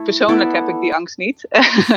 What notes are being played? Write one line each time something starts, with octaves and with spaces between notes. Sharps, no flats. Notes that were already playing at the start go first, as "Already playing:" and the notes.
Already playing: A3 E4 A4
B3 E4 A4 D5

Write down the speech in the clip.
Persoonlijk heb ik die angst niet.